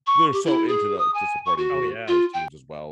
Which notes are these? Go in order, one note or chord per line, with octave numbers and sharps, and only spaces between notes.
C#6
G4
E4
G#4
D#6
G#5
C#6
F#4
F4
G5